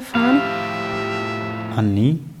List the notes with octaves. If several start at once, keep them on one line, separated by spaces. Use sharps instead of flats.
A2 F3 G4 E5 F5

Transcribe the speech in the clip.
fahren? Они